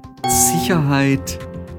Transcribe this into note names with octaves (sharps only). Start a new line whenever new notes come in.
B2 G5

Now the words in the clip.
Sicherheit